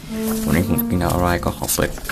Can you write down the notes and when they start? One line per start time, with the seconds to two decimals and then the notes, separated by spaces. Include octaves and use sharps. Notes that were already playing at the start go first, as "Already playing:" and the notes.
0.10 A3
0.63 A#3
0.97 C2